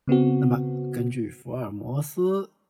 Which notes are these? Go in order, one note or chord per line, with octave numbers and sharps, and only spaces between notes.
C#3 B3 C4 F#4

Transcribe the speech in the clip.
那么根据福尔摩斯